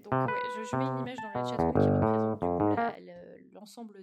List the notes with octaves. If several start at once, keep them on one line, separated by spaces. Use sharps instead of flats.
C3
B4
C3
A5
B2
E2
G1
A2
F2
G#2
A#3